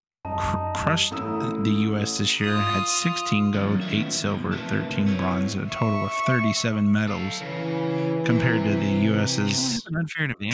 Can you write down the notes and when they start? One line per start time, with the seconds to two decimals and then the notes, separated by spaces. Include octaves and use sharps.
0.25 F#2 G3 D#4 A5
1.11 A1 A3 E4 A#5 D#6 E6
2.41 F4 D#6
3.53 D#3 F#3 A#3 C#4 F4
3.81 A2 D#3 B3 C#4 E5
4.26 F2 B2 F3
4.52 A2 C3 A#4 B4 E5 A5
5.06 B3 C4 E4 C#5
5.67 E5 C#6
7.08 A4 F5
7.41 C#3 E3
8.30 C3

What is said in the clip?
cr- crushed the U.S. this year. Had 16 gold, eight silver, 13 bronze, a total of 37 medals. Compared to the U.S.'s have an unfair advantage.